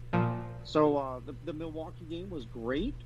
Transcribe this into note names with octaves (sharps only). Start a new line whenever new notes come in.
A#2 F3